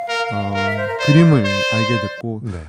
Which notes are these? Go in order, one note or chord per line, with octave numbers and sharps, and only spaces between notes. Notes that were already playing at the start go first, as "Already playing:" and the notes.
Already playing: F5
A#4
A#4 F5
E5
C5
A#4
C5 D5
C5
D5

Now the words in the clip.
어, 그림을 알게 됐고 네.